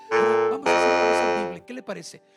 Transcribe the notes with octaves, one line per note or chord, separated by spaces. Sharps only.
A#2 A4
F2 A4 D#5